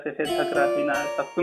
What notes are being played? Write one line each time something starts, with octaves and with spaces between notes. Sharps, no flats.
F4 E5 F#5
F4 D5
A#4 C#5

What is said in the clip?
से झगड़ा फिर सबको